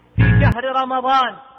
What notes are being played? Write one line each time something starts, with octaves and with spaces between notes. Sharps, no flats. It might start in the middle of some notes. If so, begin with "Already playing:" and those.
A#1 G#2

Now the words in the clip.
في شهر رمضان